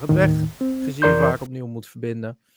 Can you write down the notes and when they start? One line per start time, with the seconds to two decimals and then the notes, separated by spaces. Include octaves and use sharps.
0.09 D#2 A2 D#3
0.61 C4
1.02 F2 E3 A#4 D5 C6 G6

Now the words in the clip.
het weg, gezien je vaak opnieuw moet verbinden.